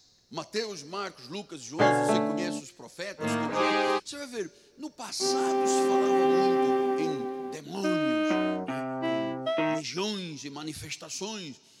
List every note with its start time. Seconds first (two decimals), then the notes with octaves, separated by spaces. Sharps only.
1.79 B2 D3 C#4 F5
2.09 A3
3.20 A2 D#3 A#3
3.52 G#3 D#4 G4 G#4 C5
5.21 C4 G4
7.84 D#4
8.30 F#2
8.68 C3
9.03 E4
9.46 E5
9.58 D#3